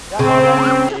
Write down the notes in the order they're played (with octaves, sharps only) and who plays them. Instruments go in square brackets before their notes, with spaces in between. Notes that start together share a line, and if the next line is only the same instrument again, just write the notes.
[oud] C#3 [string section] C4